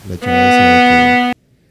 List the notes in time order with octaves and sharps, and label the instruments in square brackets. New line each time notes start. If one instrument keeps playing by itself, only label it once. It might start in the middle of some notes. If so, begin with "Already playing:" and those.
[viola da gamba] B3